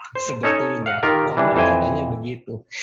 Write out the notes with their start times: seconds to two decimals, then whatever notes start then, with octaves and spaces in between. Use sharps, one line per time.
0.15 C5
0.43 C#4 D#4 A4 C#5
0.86 F5 F#5
1.03 D#3 F4 G4 A#4
1.37 E3 G3 D4
1.56 F2 E3 C5 G5 G#5